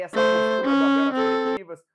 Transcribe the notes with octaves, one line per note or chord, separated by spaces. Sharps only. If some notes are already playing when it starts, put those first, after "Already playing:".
A3 C5
C#4
C4 A4